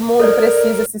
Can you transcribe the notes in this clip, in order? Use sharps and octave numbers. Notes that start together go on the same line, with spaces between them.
A4 A#4 C#5 D5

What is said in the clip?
mundo precisa se